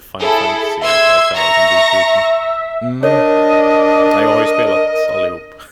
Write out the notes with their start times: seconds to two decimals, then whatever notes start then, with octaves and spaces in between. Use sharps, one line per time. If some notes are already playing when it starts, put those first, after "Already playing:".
0.22 E4 G#4 A4
0.82 E5 C6 E6 G#6
1.37 A#5 C#6 A#6
3.03 D4 A#4 C#5 D#5